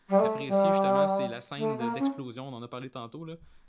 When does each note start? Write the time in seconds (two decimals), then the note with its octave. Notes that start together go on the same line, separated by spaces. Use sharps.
0.09 G3
0.19 A3
0.47 G3
1.57 A3
1.78 A#3
1.98 C#4